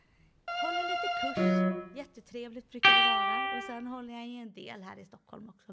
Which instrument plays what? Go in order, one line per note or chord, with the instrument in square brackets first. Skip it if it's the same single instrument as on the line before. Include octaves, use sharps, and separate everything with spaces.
[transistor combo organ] F5
[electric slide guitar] F#3 [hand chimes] F4 D#5
[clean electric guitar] G4